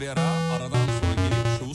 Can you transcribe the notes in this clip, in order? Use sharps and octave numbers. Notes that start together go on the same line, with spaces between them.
E3
B2
A#2
F2
F#2
A#2
A#2